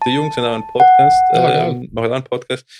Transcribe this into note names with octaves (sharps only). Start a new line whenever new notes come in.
A5
F#5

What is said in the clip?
Die Jungs haben auch einen Podcast. Ah, ähm, machen auch einen Podcast.